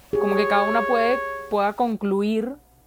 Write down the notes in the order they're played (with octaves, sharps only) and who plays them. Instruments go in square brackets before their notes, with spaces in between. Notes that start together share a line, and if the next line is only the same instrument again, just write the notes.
[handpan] G4 G#4 [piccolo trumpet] C#5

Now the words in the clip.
como que cada una puede, pueda concluir